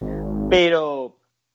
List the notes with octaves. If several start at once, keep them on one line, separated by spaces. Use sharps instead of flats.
G#1